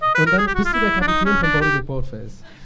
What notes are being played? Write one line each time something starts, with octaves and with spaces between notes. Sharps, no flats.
D#5
B4
A#4
G#4
G4
F#4
F4
E4
D4
D#4
C#4
D4
G4